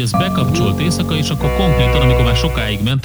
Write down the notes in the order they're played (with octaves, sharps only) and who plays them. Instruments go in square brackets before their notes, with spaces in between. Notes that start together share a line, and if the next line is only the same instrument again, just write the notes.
[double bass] F#1 [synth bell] F#3 F5 D6
[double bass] B1 [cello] B2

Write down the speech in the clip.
ez bekapcsolt uh-huh. éjszaka, és akkor konkrétan, amikor már sokáig ment,